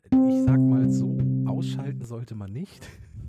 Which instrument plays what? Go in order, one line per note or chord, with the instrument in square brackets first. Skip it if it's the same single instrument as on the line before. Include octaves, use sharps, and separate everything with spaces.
[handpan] C4
C3
G3
C3